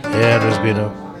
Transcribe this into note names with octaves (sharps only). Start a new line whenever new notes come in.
D4
C#4
A#3 C4
C#4 D#4
C4 D4
G3 A3